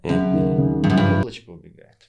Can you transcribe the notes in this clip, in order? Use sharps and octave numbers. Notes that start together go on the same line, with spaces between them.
F#2 C#3
D#2
C#3
G2 F3
F#2
G2